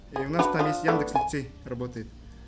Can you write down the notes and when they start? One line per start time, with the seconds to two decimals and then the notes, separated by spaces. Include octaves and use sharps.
0.16 G#4
0.39 D4 F#4 B4
0.59 F3 D4 F4
0.88 A3 B3 D4
1.15 G#5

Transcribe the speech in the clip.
И у нас там есть Яндекс лицей работает.